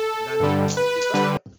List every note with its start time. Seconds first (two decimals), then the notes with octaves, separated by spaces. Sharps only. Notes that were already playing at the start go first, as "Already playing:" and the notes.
Already playing: A4
0.40 G2 D3 G3
0.77 B4
1.14 D3 G3